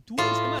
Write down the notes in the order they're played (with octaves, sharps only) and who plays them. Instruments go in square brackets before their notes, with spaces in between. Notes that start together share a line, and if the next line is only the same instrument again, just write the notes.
[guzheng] A2 F4